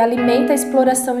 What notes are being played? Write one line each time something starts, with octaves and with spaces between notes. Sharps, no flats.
B3 G#4 E5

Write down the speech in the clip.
alimenta a exploração